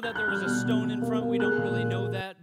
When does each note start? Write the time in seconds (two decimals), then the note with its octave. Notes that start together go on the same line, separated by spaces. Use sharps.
0.03 G6
0.16 F#6
0.28 G3 F6
0.46 B2
0.65 B2
0.84 B2
1.02 A#3
1.21 A#3
1.39 G#3 F#6
1.58 A#2
1.76 A#2
1.96 G#3